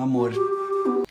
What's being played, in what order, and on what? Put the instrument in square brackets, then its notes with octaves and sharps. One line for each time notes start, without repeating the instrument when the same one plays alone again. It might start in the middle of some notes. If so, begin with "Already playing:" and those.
[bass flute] F#4
G4
G4
G4
B3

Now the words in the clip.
amor.